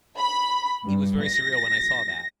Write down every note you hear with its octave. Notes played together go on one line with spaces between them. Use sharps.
B5
G2
A#6